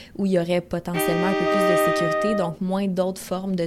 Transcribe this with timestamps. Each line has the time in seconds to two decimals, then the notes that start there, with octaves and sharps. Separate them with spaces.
0.94 D#4 G4
1.47 D#5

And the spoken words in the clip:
où il y aurait potentiellement un peu plus de sécurité, donc moins d'autres formes de